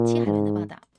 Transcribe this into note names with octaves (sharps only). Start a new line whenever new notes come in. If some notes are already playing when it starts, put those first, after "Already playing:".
Already playing: A#2
G#2